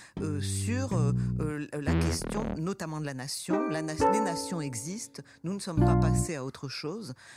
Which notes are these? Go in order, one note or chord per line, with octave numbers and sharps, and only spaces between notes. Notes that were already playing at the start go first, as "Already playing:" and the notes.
G2
B1
E2
D#1
D#4 G4
C#4 A4 B4
B1 D4 F4